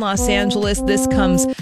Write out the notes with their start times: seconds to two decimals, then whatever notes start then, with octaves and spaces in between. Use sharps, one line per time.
0.18 B3
0.77 C4